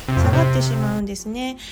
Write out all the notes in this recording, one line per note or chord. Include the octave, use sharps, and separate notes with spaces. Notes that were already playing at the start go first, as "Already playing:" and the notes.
C3
F2
A2
C3